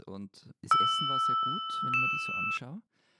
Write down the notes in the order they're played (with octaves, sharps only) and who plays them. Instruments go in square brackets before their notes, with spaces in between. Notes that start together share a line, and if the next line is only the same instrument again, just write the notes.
[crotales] E6
E7